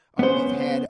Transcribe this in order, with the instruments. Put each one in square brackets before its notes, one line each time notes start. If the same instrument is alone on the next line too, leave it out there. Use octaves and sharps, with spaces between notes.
[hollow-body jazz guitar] B3 C5 [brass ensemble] C#4